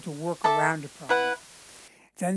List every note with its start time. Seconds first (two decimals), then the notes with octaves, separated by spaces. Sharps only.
0.44 A4 E5 A5 D6
1.09 E4 B4 F#5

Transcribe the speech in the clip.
to work around a problem? Then